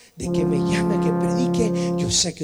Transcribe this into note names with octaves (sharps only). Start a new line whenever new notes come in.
C#2 F3